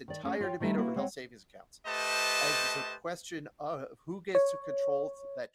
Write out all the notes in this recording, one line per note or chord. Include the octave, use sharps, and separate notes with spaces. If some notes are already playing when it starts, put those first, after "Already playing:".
D#3 D5
A3 C#4 A#4
F4 C#5 G5
D#3 G3 A3 D#4 E4
A#3 E4 F#4 B4
G#3 C4 C#5 D#5 F#5
A3 G4 B4 C5 D#5 A5
C#5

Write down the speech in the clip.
entire debate over health savings accounts as a question of who gets to control that